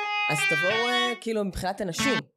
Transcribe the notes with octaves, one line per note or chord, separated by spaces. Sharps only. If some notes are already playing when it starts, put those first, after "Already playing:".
Already playing: G#4
G4
F#4
A3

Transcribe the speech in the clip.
אז תבואו, אה, כאילו, מבחינת אנשים.